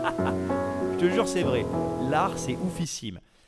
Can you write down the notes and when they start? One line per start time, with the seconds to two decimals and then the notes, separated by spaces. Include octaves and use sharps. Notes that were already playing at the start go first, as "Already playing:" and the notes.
Already playing: B2 E4
0.18 F#2
0.49 C#4
0.81 F#3
1.12 C#4
1.42 E1
1.73 E3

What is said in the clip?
Je te jure, c'est vrai. L'art, c'est oufissime.